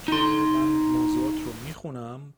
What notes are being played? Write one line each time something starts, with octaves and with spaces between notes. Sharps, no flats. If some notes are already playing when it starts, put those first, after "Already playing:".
D#4 C6